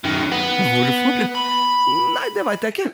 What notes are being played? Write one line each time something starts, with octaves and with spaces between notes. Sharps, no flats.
F#2 D#3
B3
B5